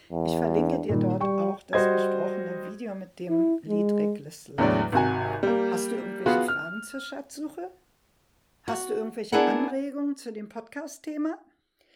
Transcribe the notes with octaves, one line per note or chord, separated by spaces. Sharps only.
E2
D4
A#2 D#3 G3
G3 G5 C#6
G3 F#4 C5 D#5 G#6
E4
G#3
E2 A2 D3 F#3 G#3 D5
G#1 C3 F#4 G#5
G3 A#3
B3 F4 F#4 G#4 B4
F6
F#4
B3 D4 E4 G#4 A#4 F#5